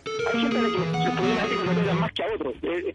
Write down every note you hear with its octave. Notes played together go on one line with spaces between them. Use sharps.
A4
A#4
A#3
G#4
E3
F#5
B3
F#3
G#4
F3
E3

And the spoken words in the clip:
hay gente a la que los problemas éticos le pegan más que a otros, es,